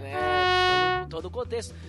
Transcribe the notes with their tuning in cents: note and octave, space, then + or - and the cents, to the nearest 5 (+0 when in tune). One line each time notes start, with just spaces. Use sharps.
F#4 -20